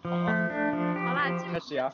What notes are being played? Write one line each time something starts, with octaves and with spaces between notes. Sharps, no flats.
F3
A3
D4
F3
G4
F3